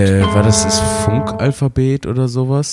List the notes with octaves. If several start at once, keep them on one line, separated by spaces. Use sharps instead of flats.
F2 G#2 G#3 A3 C6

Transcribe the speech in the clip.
Äh, war das das Funkalphabet oder sowas?